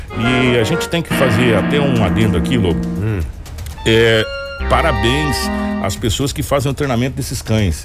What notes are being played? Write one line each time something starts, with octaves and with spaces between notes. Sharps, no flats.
B2 D3 F#3 G#3 G#4
G#3 A3 B3 D4 F5
B2 D3 E3 F#3 G#3 A3
D#3 F#3
F#3 G#3 A#3 A#4
F3 A#3 D#4 E4
A5
C#5 F6
C2 G4 A#5
G#3 B3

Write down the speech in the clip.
E a gente tem que fazer até um adendo aqui, Lobo. É, parabéns às pessoas que fazem o treinamento desses cães.